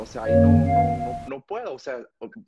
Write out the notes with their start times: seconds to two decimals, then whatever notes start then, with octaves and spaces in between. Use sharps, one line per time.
0.25 F#2 D#3 A#3 C#5
0.67 F5